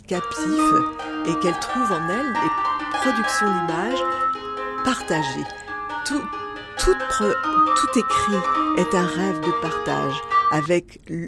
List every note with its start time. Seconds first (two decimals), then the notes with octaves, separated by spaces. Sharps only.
0.14 A#3 F6
0.36 D#4
0.58 A#3 D#6
0.81 A#3
0.99 G5
1.02 D#4 F5
1.25 A#3
1.47 G4 G#5
1.55 G5
1.61 F5
1.69 D4 G5
1.91 D4 G#5
2.13 G4
2.35 D4 A#5
2.58 G4
2.65 C6
2.79 D4
2.94 G#5
3.02 G4
3.24 C4 G#5
3.47 F4
3.68 F4
3.91 C4
4.12 C4
4.35 G#4
4.57 C4
4.78 G#4
5.00 G#4 G#5
5.13 A#5
5.22 G#4 G#5
5.45 G#4 G#5
5.68 D4
5.89 D4 A#5
6.12 D4
6.33 G#4
6.56 D4
6.77 C4 G#5
7.00 C4 G6
7.21 C4 F6
7.43 D#4 D#6
7.66 C4 D6
7.87 C4
8.10 G#4 D6
8.32 C4
8.44 D6
8.54 D#4 D#6
8.77 A#3
8.98 D#4
9.20 A#3
9.43 A#3 D6
9.65 G#4
9.87 A#3 C6
10.09 A#3
10.31 G4 D6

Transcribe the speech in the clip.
captif et qu'elle trouve en elle les productions d'images partagées. Tout, tout, tout écrit est un rêve de partage avec